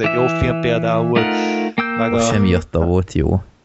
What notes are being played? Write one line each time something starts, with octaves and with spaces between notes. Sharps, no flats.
E3 E5
A3 D#4 F4 A#4 F#5
A#3 G5 E6 G6